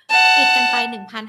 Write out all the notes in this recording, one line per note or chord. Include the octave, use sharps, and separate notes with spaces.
F#5 A5